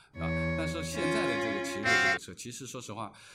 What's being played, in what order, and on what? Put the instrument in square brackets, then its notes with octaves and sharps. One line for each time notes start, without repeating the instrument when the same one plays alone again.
[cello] E2 C#5
C#4 F4
[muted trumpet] C4 [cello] F#4 F5